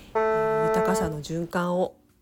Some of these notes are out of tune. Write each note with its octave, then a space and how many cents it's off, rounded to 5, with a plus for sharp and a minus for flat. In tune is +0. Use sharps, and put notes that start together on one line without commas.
A3 +0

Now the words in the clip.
えー、豊かさの循環を、